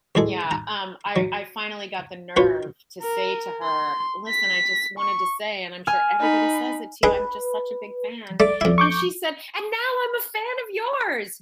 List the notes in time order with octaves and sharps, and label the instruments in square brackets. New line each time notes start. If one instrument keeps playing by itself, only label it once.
[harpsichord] E2 G#3 G#4 A4
A#5
F#3
B3 F4 F#4 B4 C#5
[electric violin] A#4
C6
B6
C#6
[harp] G#5 F6
[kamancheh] D#4 B5
[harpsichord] D4 D#4 G#4 [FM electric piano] B4
[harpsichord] A3 [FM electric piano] D5 D6
[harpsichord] F2 E4
[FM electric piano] C#6 D6 G6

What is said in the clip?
yeah. Um, I, I finally got the nerve to say to her, listen, I just wanted to say, and I'm sure everybody says it to you, I'm just such a big fan. And she said, and now I'm a fan of yours.